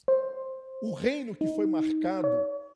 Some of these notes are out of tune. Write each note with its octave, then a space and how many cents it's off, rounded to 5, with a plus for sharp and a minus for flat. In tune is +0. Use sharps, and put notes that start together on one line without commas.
C5 +10
D#4 +15
C#5 +40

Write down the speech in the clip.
o reino que foi marcado